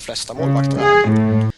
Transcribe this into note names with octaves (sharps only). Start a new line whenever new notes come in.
C#3
G#4
A2